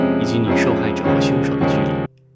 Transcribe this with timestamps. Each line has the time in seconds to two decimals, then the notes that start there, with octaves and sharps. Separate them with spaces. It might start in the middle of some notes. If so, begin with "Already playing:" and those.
Already playing: F2 C3 F3 G#3 C#4
0.46 F2 C3 F3 G#3 C#4
1.04 D#2 C#3 F3 G#3 C#4
1.61 D#2 C#3 F3 G#3 C#4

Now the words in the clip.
以及女受害者和凶手的距离，